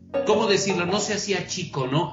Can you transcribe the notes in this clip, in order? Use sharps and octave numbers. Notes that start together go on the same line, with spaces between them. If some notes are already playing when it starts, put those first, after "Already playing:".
B3 C#4 C#5
D4 D5
G3
G3 A4 A5
F#4 F#5
D4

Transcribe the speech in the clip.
¿cómo decirlo? No se hacía chico, ¿no?